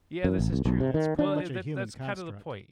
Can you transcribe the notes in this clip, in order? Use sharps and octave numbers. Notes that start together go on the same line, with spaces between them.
F#2
A1
C2
B1
C3
D#3
D4